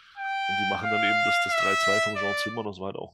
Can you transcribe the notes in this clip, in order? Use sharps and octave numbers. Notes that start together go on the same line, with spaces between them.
G5
F5
E5
D5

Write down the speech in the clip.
Und die machen dann eben das, das 3-2 vom Jean Zimmer, das war halt auch